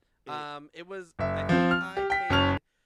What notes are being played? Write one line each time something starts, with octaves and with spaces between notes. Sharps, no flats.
F#1 E5
F3 C4
F6
G4
G5 B6
F#1 F#2 C#4 A5 F6 F7